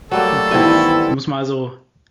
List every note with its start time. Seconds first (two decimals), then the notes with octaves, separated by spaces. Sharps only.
0.11 F#3 G3 A3 A#3 A4
0.51 G2 D#3 E3 B3 C4 E4 G#5